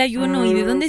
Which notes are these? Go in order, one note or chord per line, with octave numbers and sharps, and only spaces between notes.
F#3